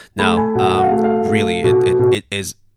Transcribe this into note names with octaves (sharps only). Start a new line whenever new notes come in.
A3 B5
G#5
B2 F#5
F#5
F5
A3
F5
A3
B2
B2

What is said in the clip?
No, um, really, it it, it is